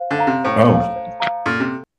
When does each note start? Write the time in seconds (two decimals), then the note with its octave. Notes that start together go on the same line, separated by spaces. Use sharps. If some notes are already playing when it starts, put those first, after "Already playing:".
Already playing: C5 F5
0.11 D3
0.19 F5 A#5
0.27 C3
0.44 A2 C5
0.69 F5 A#5
0.96 C5
1.20 F5 A#5
1.46 A#2 A4
1.60 C3